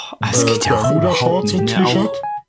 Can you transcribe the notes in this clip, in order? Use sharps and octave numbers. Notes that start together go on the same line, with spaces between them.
A2
C#4
A#4
G#5
E5
B4
G#4
G4
F#4
E4
C#5
G#5